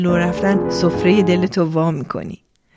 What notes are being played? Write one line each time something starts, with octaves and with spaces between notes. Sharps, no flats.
D2 B4 D5
G#4
C3 F3
B4
G#2 G#4